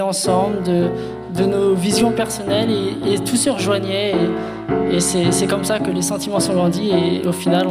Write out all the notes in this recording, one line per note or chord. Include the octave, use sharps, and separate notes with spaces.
C#2 B2 A3 F#4
C#2 B2 A3 F#4
C#2 B2 A3
C#2 B2 A3
B1 A2 F#3 C#4
B1 A2 F#3 C#4
A1 A2 A3 F#4
A1 A2 A3 F#4
C#2 C#3 F#3 A3
C#2 C#3 F#3 A3
E2 C#3 E3 C#4 E4
E2 C#3 E3 C#4 E4
F#2 F#3 C#4 E4
F#3 C#4 E4